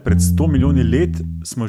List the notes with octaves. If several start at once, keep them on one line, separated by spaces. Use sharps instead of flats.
F2
F2
E2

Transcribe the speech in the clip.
pred 100 milijoni let, smo